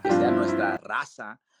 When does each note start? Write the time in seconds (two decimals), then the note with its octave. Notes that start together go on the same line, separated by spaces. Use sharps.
0.05 G4
0.09 G2 F3 C4 D4 F4
0.29 E4
0.48 E4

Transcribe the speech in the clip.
Que sea nuestra raza,